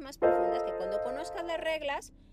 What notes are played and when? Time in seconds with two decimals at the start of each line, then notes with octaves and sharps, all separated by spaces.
0.22 F4 A4 A#4 C5 D#5 F5